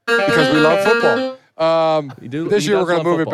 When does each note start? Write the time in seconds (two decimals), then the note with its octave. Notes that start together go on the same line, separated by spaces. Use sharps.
0.08 A#3
0.19 G3
0.29 A#3
0.38 C4
0.54 A#3
0.70 G3
0.85 A#3
1.00 A#3
1.16 C4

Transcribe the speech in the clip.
because we love football. Um, You do- this year we're going to move football.